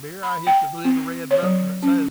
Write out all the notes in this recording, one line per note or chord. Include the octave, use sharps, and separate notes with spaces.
B5
G5
C4
C#5
F#3
C#4